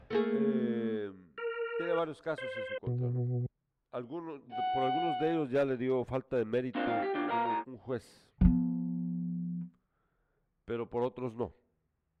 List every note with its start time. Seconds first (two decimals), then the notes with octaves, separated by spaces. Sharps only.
0.10 A3 A#3 G#4
1.38 A#4
2.38 C5
2.87 B2
4.53 F#5
6.75 C4 D4 F4 A#4 C5
6.87 C#2 D#3 C4 F5
7.02 G4
7.14 C#3 G3 D4 F4
7.28 A#4 B4 F5 A#5
7.46 A2 A#5
8.41 F3 B3